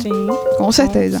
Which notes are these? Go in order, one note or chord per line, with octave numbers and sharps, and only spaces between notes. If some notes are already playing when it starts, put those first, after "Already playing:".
A4
C5 F#5 C6
C5